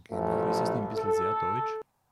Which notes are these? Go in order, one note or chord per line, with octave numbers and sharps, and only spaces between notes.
A1 F3 A3
A4